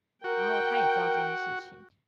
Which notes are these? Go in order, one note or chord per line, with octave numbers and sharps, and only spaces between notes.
F#4 A#4 G5